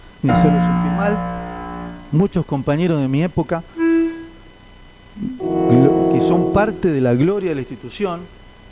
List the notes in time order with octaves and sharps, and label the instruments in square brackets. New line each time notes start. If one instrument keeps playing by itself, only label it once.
[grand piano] A#1 F5
[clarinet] E4
[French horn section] F2 G#2 D#3 E4 F#4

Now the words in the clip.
ni hacerlo sentir mal, muchos compañeros de mi época, que son parte de la gloria de la institución,